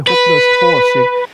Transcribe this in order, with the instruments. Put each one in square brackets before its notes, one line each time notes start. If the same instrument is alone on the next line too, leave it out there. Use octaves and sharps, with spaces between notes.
[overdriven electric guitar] B4